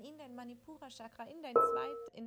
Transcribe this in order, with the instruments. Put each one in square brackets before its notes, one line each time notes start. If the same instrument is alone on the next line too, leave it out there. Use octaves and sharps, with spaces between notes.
[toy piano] A#4